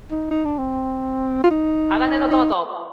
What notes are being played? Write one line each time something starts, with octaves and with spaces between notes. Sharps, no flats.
D#4
D#4
D4
C4
F4
D#4
D#4